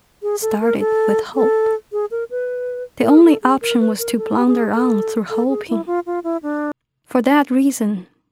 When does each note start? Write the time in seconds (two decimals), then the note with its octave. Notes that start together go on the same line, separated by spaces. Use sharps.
0.23 G#4
0.42 A4
0.61 A#4
0.80 A4
1.35 A4
1.92 G#4
2.11 A#4
2.31 B4
3.00 A4
3.05 A#4
3.18 G#4
3.24 A4
3.43 G#4
3.61 A#4
3.80 B4
3.98 A#4
4.17 A4
4.37 G4
4.47 G#4
4.74 A4
5.30 A4
5.49 G#4
5.68 E4
5.86 F4
6.06 F4
6.24 E4
6.43 D4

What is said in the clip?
started with hope. The only option was to blunder on through hoping. For that reason,